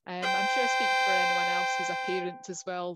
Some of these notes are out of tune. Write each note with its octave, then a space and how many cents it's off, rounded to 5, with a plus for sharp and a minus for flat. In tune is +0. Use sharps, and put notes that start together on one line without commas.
C5 -20 G5 +0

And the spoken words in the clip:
Um, I'm sure I speak for anyone else who's a parent as well.